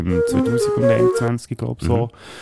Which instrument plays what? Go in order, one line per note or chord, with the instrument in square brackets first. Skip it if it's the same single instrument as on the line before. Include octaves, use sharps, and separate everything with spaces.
[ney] A#4
C4
A#4
G#4
C#5
F#4
A#4